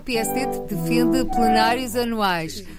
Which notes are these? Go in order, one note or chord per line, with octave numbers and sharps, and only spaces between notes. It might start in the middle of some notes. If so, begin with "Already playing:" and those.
D3 G3 B3 G5
E3 B3 E4
D3 G3 B3 E4 F#5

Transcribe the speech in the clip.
PSD defende plenários anuais.